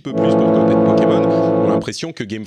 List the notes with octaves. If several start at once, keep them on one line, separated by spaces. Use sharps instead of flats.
A2 E3 F3 A3 C#4